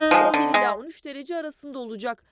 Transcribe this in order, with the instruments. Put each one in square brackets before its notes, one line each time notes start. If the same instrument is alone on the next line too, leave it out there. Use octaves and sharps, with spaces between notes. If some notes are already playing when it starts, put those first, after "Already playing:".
Already playing: [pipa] D#4
F3 G#3
D3
G#3